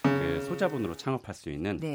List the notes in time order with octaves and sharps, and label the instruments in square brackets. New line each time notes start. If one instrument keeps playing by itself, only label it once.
[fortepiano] C#3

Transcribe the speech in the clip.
그 소자본으로 창업할 수 있는 네.